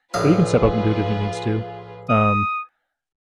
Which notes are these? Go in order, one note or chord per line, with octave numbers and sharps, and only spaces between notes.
A#1 A2 F4 G#4 B4 F5
D#6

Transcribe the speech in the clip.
but he can step up and do it if he needs to. Um,